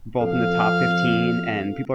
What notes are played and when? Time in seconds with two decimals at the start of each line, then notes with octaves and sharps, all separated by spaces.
0.21 F2 A4 F5